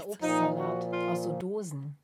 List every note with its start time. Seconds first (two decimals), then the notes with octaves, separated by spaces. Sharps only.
0.22 A#2 F3 D#4
0.57 F#4
0.92 F4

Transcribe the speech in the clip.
Der Obstsalat aus so Dosen.